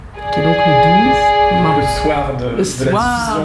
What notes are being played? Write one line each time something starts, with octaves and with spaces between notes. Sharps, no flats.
G#4 D5